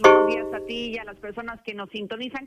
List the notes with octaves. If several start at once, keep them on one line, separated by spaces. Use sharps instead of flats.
D#4 G4 G#4 C5 D#5 C#6